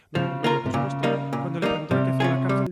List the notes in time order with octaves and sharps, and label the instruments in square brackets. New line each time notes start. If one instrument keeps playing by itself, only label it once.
[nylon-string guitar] C#3 [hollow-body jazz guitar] F3
[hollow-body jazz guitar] A#3 F4 A#4
[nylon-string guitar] C3
[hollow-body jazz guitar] A#2 [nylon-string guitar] C#3
[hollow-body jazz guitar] G3 A#3 D#4
A#2
G3 A#3 D#4
[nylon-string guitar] C3 [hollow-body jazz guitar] G3
[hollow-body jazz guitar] C#4 F4 G#4
G3